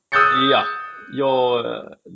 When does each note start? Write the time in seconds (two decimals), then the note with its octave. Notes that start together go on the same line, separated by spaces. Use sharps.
0.12 D#6 E6 F#6 G6 A6 C#7